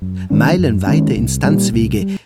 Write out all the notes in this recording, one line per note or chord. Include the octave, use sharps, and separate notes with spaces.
F#2
D#3 G#3 C#4
F#2
D#3 G#3 C#4
C2
A#2 G3
C2
G3